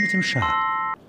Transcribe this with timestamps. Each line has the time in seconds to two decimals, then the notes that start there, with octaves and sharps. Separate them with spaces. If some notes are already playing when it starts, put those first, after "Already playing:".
Already playing: A#6 C7
0.42 A5 C6 E6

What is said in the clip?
mit dem Schah.